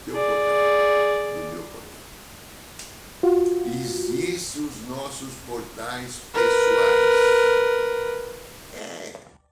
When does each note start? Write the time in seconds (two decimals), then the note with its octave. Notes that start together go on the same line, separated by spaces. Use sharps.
0.11 G#4 D5
3.23 F4 F#4
6.34 A#4 B4